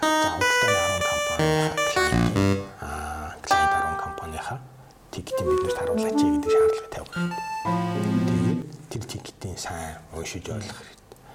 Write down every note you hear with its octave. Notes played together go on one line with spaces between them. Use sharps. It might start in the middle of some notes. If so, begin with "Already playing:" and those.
D#4
B4
D5
D5
D#3
D5
F#4
A#1
G2
G4
C5
F#4
B4
A3
D4
A4
F3 F6
A5
A2 F3 F5 B5
C3 G#3
B2